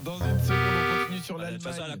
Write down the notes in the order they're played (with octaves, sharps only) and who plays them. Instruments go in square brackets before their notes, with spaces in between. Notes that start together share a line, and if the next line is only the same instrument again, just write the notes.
[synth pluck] F2 B2 G6
[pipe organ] B3 G4 A#4